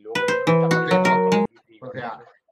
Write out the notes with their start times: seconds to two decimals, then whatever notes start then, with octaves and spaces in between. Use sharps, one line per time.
0.15 B4
0.28 C5
0.47 E3
0.71 F#4
0.91 F#3
1.05 A#4
1.32 G#3